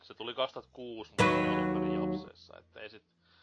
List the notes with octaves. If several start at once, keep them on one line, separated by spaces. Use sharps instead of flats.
D#2 F#3 B4